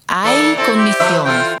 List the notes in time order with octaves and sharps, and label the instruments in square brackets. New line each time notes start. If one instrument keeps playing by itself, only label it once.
[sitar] E3 A#3 D5 [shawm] A4
[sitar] C4 E4 [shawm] A4
[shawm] G4
[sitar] F3 B4 E5
[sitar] E3 F4 A4 [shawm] G5